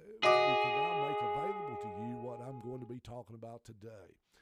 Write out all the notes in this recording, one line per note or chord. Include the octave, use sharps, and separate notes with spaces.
F#4 G#4 D#5 D6